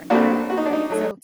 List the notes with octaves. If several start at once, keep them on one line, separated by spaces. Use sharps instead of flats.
A#1 A#2 A3 C4 D4 F#4
F#4
D#4
D4
D#4
F#3 A3